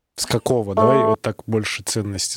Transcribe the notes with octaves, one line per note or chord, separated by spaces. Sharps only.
A3